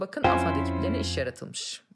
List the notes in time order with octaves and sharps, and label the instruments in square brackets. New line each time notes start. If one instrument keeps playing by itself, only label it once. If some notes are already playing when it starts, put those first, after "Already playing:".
[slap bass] F2 [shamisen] C4 [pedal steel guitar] C#4 E4 C5 [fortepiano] F4 G#5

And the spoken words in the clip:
bakın AFAD ekiplerine iş yaratılmış